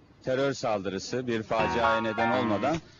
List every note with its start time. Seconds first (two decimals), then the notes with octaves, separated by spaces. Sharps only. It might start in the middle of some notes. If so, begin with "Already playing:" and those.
1.59 E2 F#4 A#5 E7
1.83 G#5 A#5 C#6 D#6 F6
2.18 F5 G5 A#5 A6
2.34 G#2